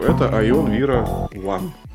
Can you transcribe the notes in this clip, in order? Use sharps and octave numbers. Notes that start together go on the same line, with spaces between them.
C2 C3 F3 A#3
G#3 C4
F1 D#2